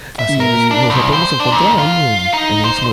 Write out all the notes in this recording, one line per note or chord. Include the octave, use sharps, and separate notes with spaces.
E5
A#4
D4
C2
C5
D4
D#2
F4
D#4
C5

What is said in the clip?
Así y es. nos la podemos encontrar ahí en, en el istmo